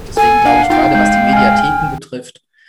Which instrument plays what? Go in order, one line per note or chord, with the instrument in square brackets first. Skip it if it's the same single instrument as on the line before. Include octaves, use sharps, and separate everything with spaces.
[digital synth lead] A4 [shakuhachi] G#5
[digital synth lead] D4 [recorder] F5 [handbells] F#5
[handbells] D#4 [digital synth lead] F4 [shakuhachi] G5
[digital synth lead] G#3 [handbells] G6
[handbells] G#5 F6